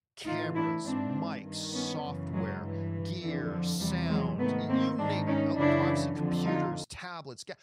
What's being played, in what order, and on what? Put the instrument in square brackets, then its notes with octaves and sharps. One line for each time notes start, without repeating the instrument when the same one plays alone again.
[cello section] A2 E3 D#4 F4
D4 E4
G#2 E3 C4 D4
G2 D#3
B3 C#4
F#2 C#3 E3
F#3 G#3
G2 E3
F2 D3 E3
F3
E2 C3 E3 F3 G3
F#3 G#3
G#2 D#3 A3 B3
A#3 C4
G#2 D#3 C4 D4
C#4 D#4
F#2 C#3 E3 D4 E4
F2 D3
D#4 F4